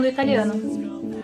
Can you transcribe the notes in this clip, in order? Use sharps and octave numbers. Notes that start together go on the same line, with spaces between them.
G#3 A3
C#4 E4
A3